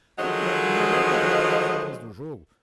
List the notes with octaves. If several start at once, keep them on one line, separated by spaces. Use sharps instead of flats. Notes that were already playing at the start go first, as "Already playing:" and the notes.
D3 D#3 F3 F#3 G#3